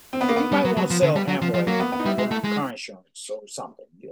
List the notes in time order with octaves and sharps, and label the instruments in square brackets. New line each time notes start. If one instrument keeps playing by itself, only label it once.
[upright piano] C4
B3
A#3
B3
[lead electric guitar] G3
F#3
F#3
F3
D3
G3
F#3
F3
F3
[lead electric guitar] F#3 [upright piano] A#3
[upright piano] B3
B3
D#4
[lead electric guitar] G3 [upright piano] E4
[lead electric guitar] G#3
A3
G#3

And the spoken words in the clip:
you might want to sell Amway or car insurance or something.